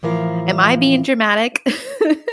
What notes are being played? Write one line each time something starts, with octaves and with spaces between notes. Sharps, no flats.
A2 E3 F3 A#4 F5